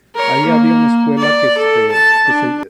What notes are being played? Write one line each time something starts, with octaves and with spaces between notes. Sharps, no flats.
A#4 C#5
A#3
D5
A4
A5
D4